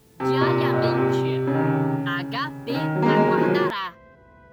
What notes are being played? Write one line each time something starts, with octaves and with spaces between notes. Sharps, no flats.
C3
A#2
G#2
A#2
C3
C#3
D#3
C#3
C#3
D#3
F#3
A#3
G#3
G#3
F#3
F3
F#3